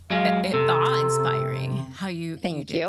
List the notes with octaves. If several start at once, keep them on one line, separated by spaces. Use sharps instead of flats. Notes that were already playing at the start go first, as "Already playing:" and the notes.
F#3 G#3 F5
C3 A4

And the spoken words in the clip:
uh, awe inspiring how you, Thank you did you.